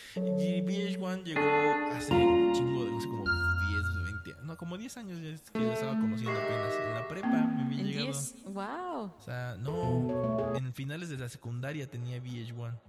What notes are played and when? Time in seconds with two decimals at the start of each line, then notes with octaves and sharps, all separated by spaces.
0.16 F#3 A4 C#5
1.36 D4 G#4 A4 F#5 C#6
2.11 G3 A#3 C#4 F4 A#5
3.26 F2 F6
5.55 A3
6.26 D#3 G#3 F#4 G4 E5 C#6 A#6 C7
7.23 A#3 C4
9.68 A4
9.83 B2
10.09 C#5
10.24 A3
10.39 G#4